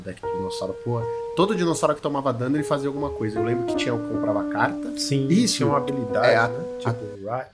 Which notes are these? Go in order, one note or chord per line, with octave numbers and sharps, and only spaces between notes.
A#4
A#4
G#4
G#4
G#4
F4
D#4
D4
D4
B3
B3